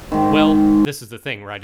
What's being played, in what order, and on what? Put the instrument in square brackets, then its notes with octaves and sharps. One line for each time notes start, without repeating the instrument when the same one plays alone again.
[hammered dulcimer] G#2 D#3